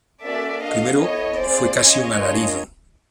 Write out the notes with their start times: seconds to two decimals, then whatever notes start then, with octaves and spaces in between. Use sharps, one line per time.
0.23 A#3 C#4 F#4 A4 D5 E5
0.62 D4 F#4 A4 D#5 F5
1.01 B3 E4 A4 C#5 D#5
1.40 C4 F4 G#4 C5 D5
1.78 C#4 F4 G#4 C#5 D#5
2.17 A#3 D4 F4 G#4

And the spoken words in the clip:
Primero fue casi un alarido,